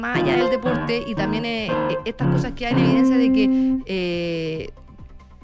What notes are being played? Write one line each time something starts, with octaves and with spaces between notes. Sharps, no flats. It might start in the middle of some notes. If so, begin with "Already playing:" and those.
D#2 D#3 F4
F4
C5
D#2 D#3 C#5
D#2 D#3
D#2 D#3 C5
C#2 C#3 F3
C#2 C#3 F3 C4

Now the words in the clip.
más allá del deporte y también eh, eh, estas cosas que en evidencia de que eh,